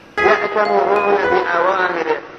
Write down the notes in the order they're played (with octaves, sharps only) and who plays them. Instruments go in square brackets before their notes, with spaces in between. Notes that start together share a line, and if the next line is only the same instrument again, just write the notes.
[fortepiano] G#4 [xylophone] G#6 B6 D#7
[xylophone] F5
D#7
[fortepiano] B4